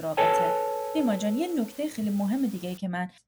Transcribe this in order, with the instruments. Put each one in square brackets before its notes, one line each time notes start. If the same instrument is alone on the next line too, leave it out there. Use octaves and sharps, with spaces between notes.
[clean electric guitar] G#4 A4 B4 C#5 G#5 A5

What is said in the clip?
رابطه. نیما جان یه نکته خیلی مهم دیگه ای که من